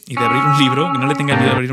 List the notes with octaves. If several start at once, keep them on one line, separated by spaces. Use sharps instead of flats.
C#4 E6
A2 A#3 D4 G4 A5